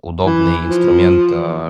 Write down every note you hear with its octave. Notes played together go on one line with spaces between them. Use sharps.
E3
F3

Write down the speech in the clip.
удобный инструмент э,